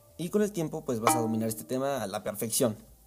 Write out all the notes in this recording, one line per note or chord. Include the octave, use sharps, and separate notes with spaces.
D#4 E4 G5